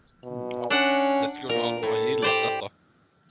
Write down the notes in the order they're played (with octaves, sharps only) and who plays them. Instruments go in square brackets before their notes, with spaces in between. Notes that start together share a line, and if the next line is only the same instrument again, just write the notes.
[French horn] B2
[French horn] C#4 [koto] D4 F#5
[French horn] A#2 [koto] A#4
[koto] A2 [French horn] A4
[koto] G4 C5 D5